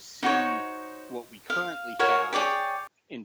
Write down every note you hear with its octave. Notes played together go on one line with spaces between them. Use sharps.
D#4 F#4 C5 C#5
F5
F#4 A#4 C#5 F5
G#4 C#5 D5 G5